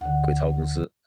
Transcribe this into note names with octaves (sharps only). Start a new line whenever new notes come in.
D2 D3 F#5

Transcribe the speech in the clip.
贵超公司